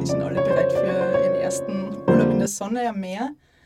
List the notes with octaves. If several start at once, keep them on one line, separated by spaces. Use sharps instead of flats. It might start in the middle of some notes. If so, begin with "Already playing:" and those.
Already playing: F2 C#3 F3
D5
C#5
C5
C#5
D5
C#5
C5
C#5
F2 D3 G3 A#3 C5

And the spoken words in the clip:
Die sind alle bereit für ihren ersten Urlaub in der Sonne am Meer.